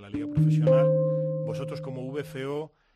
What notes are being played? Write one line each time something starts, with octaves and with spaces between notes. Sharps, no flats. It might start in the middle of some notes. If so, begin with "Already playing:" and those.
D4
D#3
C5